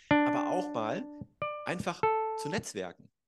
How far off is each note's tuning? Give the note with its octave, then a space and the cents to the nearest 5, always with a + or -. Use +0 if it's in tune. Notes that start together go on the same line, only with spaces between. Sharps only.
D4 +5
D5 +20
A4 +0